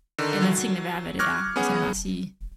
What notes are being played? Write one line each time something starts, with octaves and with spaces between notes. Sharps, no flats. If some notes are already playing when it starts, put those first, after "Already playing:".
D3 D#3
F#3
C#6 D6 F6 F#6 G#6 A#6
B3 C#4 G#4 F#5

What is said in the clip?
lade Ja. tingene være, hvad det er, og så Ja. bare sige,